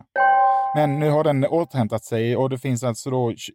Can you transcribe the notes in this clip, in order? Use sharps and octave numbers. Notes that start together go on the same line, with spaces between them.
C#5 G5 C6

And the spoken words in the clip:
Mm. Men nu har den återhämtat sig och det finns alltså då